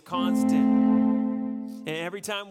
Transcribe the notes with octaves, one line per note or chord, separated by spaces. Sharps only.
A3 C4